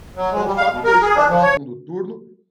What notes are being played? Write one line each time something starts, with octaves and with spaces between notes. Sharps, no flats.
F#3
G#3
G3
F5
B2
A#4
G#4
D4
F3
C#5